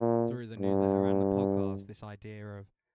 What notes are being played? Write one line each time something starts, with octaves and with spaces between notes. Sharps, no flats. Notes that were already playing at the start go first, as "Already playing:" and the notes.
Already playing: A#2
G2